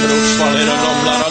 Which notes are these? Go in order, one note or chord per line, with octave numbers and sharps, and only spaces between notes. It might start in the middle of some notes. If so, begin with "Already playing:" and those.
Already playing: A3
B3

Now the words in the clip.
broeks, van leren lom, lara